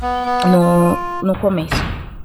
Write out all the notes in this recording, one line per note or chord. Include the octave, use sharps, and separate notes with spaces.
B3
B3
F4